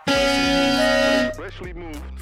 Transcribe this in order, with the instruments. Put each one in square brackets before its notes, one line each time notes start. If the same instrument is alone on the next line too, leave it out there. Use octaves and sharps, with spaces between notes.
[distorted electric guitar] B3 [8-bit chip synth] C#4
[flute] D#5